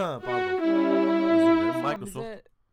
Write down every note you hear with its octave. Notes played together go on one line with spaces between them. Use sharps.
F#4
G3 C#4 E4